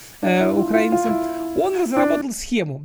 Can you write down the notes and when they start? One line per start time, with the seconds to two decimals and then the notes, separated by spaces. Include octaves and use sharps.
0.23 D4
0.39 E4
0.57 F4
0.74 F4
0.92 F4
1.09 E4
1.97 D4